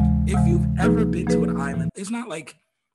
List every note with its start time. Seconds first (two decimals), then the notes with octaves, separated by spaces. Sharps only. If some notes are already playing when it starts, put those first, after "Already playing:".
Already playing: D2 C3 E3 G#3
0.34 D2 C3 E3 G#3
0.80 F3 A#3 D#4 G#4 B4
1.27 F3 A#3 D#4 G#4 B4
1.73 A2 E3